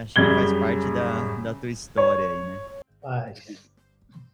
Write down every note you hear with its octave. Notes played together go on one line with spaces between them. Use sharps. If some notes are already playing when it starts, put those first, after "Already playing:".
F#2 C#3 G3 G#6 G7
C#5